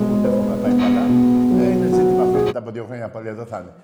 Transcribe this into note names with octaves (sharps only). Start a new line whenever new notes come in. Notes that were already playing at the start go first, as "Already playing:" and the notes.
Already playing: B2 G#3
B4
B3
B2
F#3
F#4
G#4